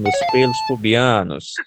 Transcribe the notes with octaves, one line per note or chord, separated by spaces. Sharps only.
F#5
C#5
F5
A5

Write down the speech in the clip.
meus pelos pubianos,